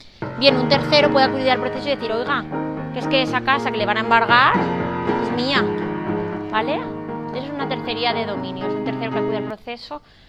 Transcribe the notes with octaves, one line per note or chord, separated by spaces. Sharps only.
F1
D#2 D#3 A#3 G#4
F1
D#2 D#3 A#3 G#4
G#2
G#3 D#4
G#2
G#3 D#4
D#2
D#3 C4 D#4 A#4
D#2
D#3 C4 D#4 A#4
A#2
A#3 G#4
A#2
A#3 G#4
F1
F2 F3 A#3 G#4
F1
F2 F3 A#3 G#4
G#1
G#2 F3 G#3
G#1
G#2 F3 G#3
G#2
D#3 A#3
G#2
D#3 A#3
G#1
G#2 D#3 A#3 G#4
G#1
G#2 D#3 A#3 G#4
C3
G#3 D#4 G#4
C3
G#3 D#4 G#4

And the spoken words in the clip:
Bien, un tercero puede acudir al proceso y decir, oiga, que es que esa casa que le van a embargar es mía, ¿vale? Es una tercería de dominio, es un tercero que acude al proceso